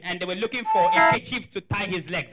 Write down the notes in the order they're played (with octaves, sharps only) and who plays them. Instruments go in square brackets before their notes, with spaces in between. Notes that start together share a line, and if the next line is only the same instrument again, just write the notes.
[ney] A5
[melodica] E4 F5 A#5